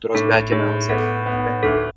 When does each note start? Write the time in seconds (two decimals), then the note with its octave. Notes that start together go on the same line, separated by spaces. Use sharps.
0.14 A2 A4
0.52 A2 G#4
0.89 B3 A4
1.26 B3
1.63 D2 A4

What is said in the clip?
to rozbeháte na hociakom kompe.